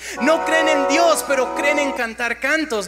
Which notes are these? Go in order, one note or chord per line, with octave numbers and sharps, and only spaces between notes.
F#3 C#4 F#4 B4
F#3 B3 E4 G#4
G#4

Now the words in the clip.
No creen en Dios, pero creen en cantar cantos.